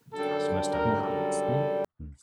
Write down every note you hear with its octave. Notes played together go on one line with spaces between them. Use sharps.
F#2 D3 G3 A4
A#4
A4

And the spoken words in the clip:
しましたねな。るほどですね。